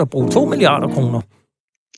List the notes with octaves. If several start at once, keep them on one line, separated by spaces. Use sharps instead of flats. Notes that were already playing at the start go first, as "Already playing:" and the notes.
A#2 F3 G#3 C4 D#4
F3 A#3 D#4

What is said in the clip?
at bruge 2 milliarder kroner?